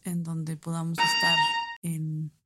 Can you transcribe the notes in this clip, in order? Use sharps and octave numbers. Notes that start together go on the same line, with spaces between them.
A#5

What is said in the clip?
en donde podamos estar en